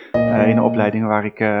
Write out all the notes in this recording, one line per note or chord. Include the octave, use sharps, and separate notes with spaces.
A#2 D#5
A#2